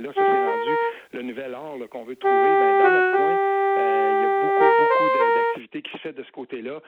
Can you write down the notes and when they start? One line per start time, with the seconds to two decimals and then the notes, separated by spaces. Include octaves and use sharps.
0.17 G4
0.47 A#4
0.66 A#4
2.24 G4
2.83 F#4
3.13 G4
4.60 A#4
4.90 C5
5.19 A#4